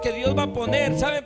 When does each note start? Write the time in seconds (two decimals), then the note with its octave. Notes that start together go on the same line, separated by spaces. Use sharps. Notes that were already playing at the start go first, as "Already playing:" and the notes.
Already playing: A#4 D#5 A5
0.26 G2
0.66 A2 C5 D#5 A5
0.87 D#3